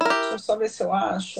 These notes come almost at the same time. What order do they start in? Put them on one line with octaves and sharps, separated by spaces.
E4 A#4 G4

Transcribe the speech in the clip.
deixa eu só ver se eu acho.